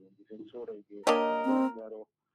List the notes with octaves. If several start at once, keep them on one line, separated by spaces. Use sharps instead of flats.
A#3 D4 G4 A#4 C#5 D#5
C4